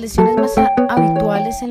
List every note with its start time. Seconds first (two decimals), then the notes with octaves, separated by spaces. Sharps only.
0.18 F#3 A4
0.37 A3 C#5
0.57 A3 G5
0.77 B3 C#5
0.97 E3 G5
1.16 C#5
1.35 G5